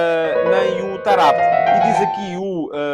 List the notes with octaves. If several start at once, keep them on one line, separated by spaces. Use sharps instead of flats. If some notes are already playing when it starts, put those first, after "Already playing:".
Already playing: D#5
C#5 D#5
B4 C#5
B4 C#5
A#4 C5
B4 C#5
D#5 F5
D#5 F5
E5 F#5
F5 G5
F#5 G#5
G5 A5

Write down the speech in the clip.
nem o Tarapt. E diz aqui o